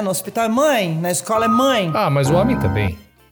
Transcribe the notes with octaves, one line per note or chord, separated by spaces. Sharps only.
D#6
C#2